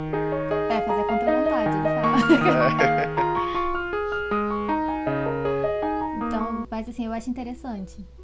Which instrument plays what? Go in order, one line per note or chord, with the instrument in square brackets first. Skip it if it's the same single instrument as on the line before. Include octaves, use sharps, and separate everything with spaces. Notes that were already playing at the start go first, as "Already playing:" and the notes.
Already playing: [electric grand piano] D#3
[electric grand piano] D#4 [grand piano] G#4
[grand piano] C#5
[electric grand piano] G#4 [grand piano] D#5
[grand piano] F5
[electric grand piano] G#4 [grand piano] A#5
[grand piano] F5
[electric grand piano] D#4 [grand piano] D#5
[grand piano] D#5
[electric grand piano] D#3 [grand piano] G#5
[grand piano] D#5
[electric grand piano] A#3 [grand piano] C#6
[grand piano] F6
[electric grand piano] D#3 [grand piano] D#6
[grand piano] C#6
[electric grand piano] G#4 [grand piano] F5
[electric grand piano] F4 [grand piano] A#5
[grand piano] C#6
[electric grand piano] F4 [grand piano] C#6
[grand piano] F6
[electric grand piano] G#4 [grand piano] D#6
[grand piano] F6
[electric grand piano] G#3 [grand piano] D#6
[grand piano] C#6
[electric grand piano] D#4 [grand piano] A#5
[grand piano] G#5
[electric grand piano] C#3 [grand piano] D#5
[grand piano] A#4
[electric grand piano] G#4 [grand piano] C#5
[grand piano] D#5
[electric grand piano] D#4 [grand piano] G#5
[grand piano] A#5
[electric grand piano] A#3 [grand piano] D#6
[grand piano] C#6